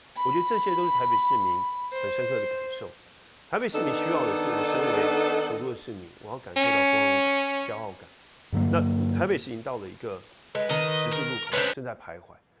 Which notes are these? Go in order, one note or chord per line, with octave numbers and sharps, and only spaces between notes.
B5
C5
D#3 B3 D4 D#4 A4
C#4
G2 D3 F#3 A#3
G#3 B4
D#3 D#5
A#4
G#3 C#4 D4 B4 C5